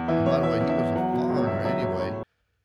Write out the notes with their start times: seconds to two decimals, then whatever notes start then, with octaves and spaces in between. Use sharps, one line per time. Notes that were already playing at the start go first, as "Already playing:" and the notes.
Already playing: E2
0.08 E3 E4
0.26 E2 C#5
0.43 E3 E5
0.60 E2
0.69 E5
0.78 E2
0.95 F#3 F#5
1.13 B2
1.30 C#2
1.37 C#5
1.47 B2 E5
1.64 F#3 E5
1.82 B2 C#5
1.99 A2 C#5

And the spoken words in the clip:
and by the way, he was a foreigner anyway,